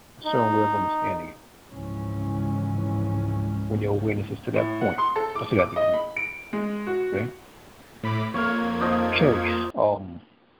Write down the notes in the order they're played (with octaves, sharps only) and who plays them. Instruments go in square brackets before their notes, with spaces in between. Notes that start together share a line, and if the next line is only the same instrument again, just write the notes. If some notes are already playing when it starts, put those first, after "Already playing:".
[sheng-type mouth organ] D#4
[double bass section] C#2 G#2 C3 E3 F3 C#4
[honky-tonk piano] A2
F#5
C6
A4
D6
D6
D#5
B5
D7
G#3
F#4
[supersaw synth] A2 B5 D6
[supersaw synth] F2 A#3 G#6 [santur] C#5 F5
[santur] F3 D#4 D5